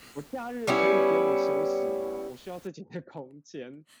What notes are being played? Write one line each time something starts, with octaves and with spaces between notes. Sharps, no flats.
G3 B3 C#4 E4